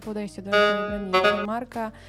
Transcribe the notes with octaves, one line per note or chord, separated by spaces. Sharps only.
G#3
F#3
G#3